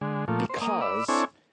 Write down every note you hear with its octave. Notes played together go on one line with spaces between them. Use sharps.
D3 G#3
A#2 F3 A3
C5
A#3 D#6
D5 B5 E6
C4 D4 E4 A4 C#5 G#5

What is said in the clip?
because